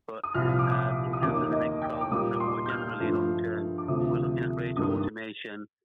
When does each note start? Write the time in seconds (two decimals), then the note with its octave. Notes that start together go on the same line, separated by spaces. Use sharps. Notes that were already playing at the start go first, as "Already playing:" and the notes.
0.24 D#6
0.34 C2 A#2 F3 F6
0.59 D6
0.64 D#6
1.13 D#6
1.22 D#2 D#3 A#3 D6
1.52 D#5
1.82 G5
2.01 D6
2.11 A#2 G3 A#3 D#6
2.35 D6
2.40 C6
2.66 G6
2.70 F6
3.00 G2 F3 A3
3.78 D6
3.88 D2 C3 F3 A3 D#6
4.76 G2 D#3 G3 A#3 D#6